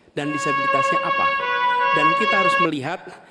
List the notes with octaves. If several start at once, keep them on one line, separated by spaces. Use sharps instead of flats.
C#5
C#5
B4
C#5
C#5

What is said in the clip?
dan disabilitasnya apa. Dan kita harus melihat